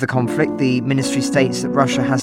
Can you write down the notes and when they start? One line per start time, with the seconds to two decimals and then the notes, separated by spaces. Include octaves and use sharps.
0.14 A2 F3
0.26 D4
0.29 F4
0.44 D4
0.98 B3
1.03 C#4
1.33 B2 F#3 B3
1.48 B3
1.63 B3
1.78 B3
1.93 C#4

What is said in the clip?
the conflict, the ministry states that Russia has